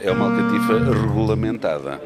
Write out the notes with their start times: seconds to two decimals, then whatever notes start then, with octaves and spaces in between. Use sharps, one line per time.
0.09 B2 G3 A#3 C4
0.75 F2 C3 D#3 F#3
1.40 C4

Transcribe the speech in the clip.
É uma alcatifa regulamentada.